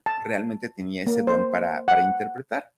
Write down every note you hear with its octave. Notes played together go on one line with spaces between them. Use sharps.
A5
A#3
C5
F#5